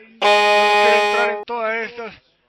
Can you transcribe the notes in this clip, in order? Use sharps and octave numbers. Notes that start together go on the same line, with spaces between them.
G#3 D#5